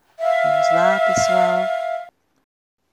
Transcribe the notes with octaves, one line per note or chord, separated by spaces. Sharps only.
E5 F5